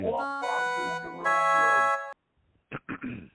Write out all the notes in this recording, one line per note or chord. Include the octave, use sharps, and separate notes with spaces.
C#4
B4 F#5
C#5 E5 G#5